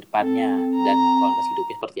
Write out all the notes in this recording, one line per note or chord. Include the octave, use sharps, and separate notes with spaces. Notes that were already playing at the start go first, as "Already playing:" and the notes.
C4 A4
A#5